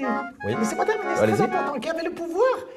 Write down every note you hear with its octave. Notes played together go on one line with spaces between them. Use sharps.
C#4 F4 G#4 D#5
F5
G#5
C#4 F4 G#4 F#5
G#3 C#4 F#4
G#3 C#4 F#4 G#5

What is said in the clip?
oui. laissez-moi terminer, c'est très important, qui avez le pouvoir